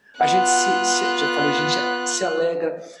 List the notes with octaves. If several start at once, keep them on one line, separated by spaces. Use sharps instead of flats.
B3 F4 F#5 F#6